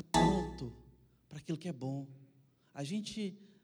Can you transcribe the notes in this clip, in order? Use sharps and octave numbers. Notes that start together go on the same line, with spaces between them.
B1 E3 G#4 A5 A6 B6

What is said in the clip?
pronto para aquilo que é bom. A gente